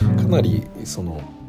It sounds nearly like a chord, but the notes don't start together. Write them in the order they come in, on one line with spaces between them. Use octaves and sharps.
G#2 B2 F#3